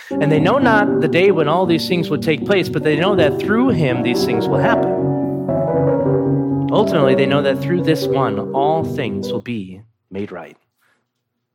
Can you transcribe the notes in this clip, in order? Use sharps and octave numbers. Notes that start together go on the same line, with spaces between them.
G3 C#4
B2 B3 D4
B2 C#4 E4
A#2 G4
F#4
G3 E4
D4 F#4
G3
A#2
G3
A#2
F#3
B2
D4
F#3 E4
F#4
B2 E4 G4
F#3
B2
E4
F#3 D4 F#4
E4 G4
F#3
F#4 A#4
C#3
A#4 C#5
E5
F#3 D5 F#5
C#3
F#3
E3 C#5 E5
B4 D5
C#3
B4
A#4 C#5
C#3
G4 B4
C#3
C#3
G3 E5
D5
G3 A#4 C#5
C#3
C#3
C#3 B4
C#5
C#3 G4 B4
G3
A#4
G3 E4 G4
B2
G3
B4